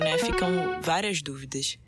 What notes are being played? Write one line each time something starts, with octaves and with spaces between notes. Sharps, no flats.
D#5
B4
A#3
F#4
F#4